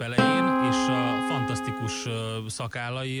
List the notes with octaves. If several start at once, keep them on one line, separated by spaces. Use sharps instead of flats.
C4 G#4